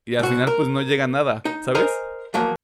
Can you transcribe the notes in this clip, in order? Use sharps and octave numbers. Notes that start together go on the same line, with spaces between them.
C2 F#4
A#4
D#4
A#4 C5 D#5 G#5 A#5
E2 F3 F#3 A#3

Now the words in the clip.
y al final pues no llega nada, ¿sabes?